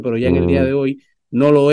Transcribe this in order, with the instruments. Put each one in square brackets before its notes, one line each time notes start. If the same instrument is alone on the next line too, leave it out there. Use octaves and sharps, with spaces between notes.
[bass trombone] F2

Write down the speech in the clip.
pero ya en el día de hoy no lo